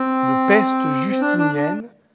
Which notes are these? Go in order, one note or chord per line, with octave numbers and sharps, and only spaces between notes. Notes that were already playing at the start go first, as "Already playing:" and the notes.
Already playing: C4
C4
D4
D4
D4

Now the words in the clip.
de peste justinienne